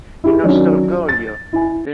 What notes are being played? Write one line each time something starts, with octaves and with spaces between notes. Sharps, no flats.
E4 G4 G#4
D#3 F#3 C#4 D4
A6
E4 G#5